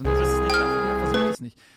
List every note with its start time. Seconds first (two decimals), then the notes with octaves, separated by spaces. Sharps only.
0.04 C2 G#4
0.50 G5 F6
1.14 A3 B4